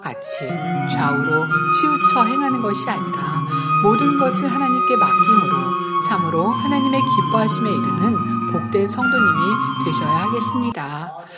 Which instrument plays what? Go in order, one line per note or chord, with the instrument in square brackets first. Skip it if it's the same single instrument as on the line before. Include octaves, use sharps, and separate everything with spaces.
[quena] C#5
D#5
F5
[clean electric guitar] F3 [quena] F#5
[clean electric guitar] D#3
F3
C#3
A#2
[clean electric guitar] C3 [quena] F6
[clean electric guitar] D#3
[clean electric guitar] F3 [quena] D#6
[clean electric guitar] F#3
[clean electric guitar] C3 [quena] C#6
[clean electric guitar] C3
G#3
F#3
F3
D#3
C#3
[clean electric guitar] D#3 [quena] D#6
[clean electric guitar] D#3
F3
F#3
F#3
[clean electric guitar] F#3 [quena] D#6
[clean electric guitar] F#3
F3
F#3
[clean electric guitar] F3 [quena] C#6
[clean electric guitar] D#3
F#2
G#2
A#2
[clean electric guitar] A#2 [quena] C6
[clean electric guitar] G#2
A#2
C3
C#3
F3
D#3
[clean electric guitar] F#3 [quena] D#6
[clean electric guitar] A#2
F#2
G#2
A#2
A#2
G#2
[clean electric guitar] F#2 [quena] F6
[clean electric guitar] G#2 [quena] D#6
[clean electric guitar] C3 [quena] C#6
[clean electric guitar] C3 [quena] C6
[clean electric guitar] C#3
C3
A#2
G#2
[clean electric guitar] G#2 [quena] D#6
[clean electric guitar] A#2 [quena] C#6
[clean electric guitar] G#2 [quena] C6
[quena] A#5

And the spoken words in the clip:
같이 좌우로 치우쳐 행하는 것이 아니라 모든 것을 하나님께 맡김으로 참으로 하나님의 기뻐하심에 이르는 복된 성도님이 되셔야 하겠습니다.